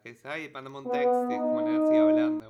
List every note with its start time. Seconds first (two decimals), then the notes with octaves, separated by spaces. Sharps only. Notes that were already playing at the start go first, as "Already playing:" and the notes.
0.85 B3
1.33 D#4